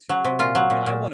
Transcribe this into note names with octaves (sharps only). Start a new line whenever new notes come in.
F#3
C3
A#2 F4
F#3
A#2
A#2